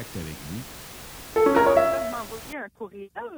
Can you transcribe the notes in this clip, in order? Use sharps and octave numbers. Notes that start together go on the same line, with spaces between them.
A4
C#4
A#4
C#5
E5